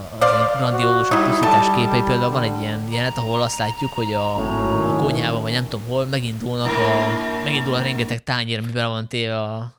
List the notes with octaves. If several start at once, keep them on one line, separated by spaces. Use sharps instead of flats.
C5 D5 F5
F#4
G3 D#4 E4
G3 A4 A5
D3
A#5
G#1 A2 F#3 C#4
D#3
G#2 A#3 D4 E4 A#4